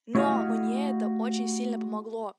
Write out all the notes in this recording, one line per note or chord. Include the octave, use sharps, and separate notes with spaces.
A3 E4 F#4 G4 D#5 F5